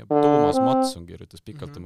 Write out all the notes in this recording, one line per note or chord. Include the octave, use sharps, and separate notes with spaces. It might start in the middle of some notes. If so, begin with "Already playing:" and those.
D3
C4